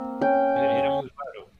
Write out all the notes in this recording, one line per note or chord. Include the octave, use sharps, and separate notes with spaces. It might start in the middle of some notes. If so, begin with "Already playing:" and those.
Already playing: A#3 C4
C#4 G5
C#4